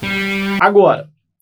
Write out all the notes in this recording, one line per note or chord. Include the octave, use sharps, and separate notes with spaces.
G3